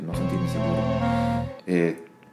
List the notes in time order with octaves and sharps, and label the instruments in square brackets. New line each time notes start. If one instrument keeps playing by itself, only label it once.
[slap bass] E1 E2 [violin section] C4 C#5
[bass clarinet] A3
A#3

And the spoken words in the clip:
no sentirme seguro. Eh,